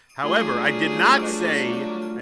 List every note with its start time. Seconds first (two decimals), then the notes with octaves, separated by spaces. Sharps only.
0.23 F#3 G3 A3 D4 F4 G#4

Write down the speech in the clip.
However, I did not I just say I